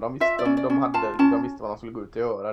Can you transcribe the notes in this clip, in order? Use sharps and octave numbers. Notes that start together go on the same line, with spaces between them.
F4 E5
D5
C#4
D5
C#4
F4 A5
C#4 A5